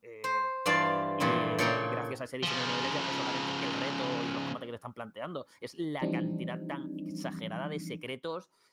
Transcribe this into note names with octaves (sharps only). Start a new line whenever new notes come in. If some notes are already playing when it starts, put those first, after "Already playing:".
C5
G2 E3 F4 D5 F5 A5
G2 A#2 E3 F3 G3
A#2 C#3 A4 G5 A#5 C6
C#3 F3
E3 F3 G3 C4 D4 D#4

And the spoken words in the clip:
Eh, y, y, gracias a ese diseño de niveles ya no es solamente el reto y los combates que te están planteando, es la cantidad tan exagerada de secretos